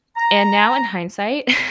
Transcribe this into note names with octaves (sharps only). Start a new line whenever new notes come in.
A#5